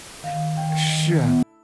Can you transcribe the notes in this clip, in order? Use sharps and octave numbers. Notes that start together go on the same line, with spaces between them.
D#3 F5
D#3 G5
D#3
B3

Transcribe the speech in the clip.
是啊，